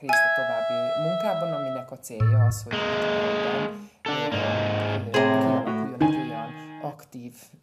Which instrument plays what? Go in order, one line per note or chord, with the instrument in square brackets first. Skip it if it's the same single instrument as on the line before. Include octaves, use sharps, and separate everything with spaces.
[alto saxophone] E5 [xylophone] G#5 G#6
[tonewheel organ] A2
[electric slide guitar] G#3 A#3
D4 A4
G#2 A#3
[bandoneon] A2 C3 [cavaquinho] G#4 A#4 [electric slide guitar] C5
[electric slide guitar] A2 [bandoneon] F#4
[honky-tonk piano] D#3 G#5